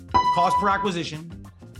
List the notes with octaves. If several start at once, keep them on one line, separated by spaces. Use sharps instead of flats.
B5